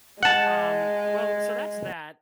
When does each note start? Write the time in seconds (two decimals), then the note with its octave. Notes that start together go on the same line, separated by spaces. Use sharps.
0.23 G#3 F#5 A5